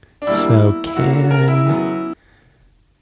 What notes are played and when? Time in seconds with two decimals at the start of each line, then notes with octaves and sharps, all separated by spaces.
0.22 D4
0.27 B2 G3 A#3 E4
0.87 E4
0.96 D3 A#3 F#4
1.13 F#4
1.31 A#4
1.48 E4
1.65 C#3 F#3 B3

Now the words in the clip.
so can